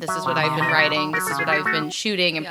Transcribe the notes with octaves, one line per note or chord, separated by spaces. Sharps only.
F#3 E5
C3
C3
C3 D#5
D5
F#3 D#5
F#3
F#3 A#4
A4
C#3
G#4
F#3 G4
A3 F#4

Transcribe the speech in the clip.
This is what i've been writing. This is what i've been shooting and Yeah.